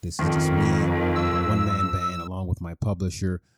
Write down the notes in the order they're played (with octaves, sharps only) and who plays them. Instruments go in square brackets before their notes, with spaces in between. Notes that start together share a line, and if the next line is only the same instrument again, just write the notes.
[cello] F2 [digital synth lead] D#3
[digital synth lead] E6